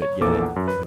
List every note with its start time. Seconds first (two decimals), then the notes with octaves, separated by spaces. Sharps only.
0.02 C#5
0.21 A#1 E2 A#3 A4 D6
0.42 F#5
0.56 F#2
0.68 B4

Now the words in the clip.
it, get it. Oh,